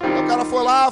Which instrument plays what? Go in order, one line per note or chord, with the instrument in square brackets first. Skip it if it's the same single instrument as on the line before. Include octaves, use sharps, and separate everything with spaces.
[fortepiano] D#3 G3 C4 F4